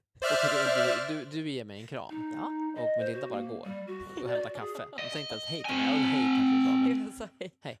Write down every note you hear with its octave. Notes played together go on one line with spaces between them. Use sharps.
C5 D5 E5 F6 F#6
D#4
D#5
C5
F#4
A#3
G3
F#4
D5
F#4
G#4
D#5
C4 G#5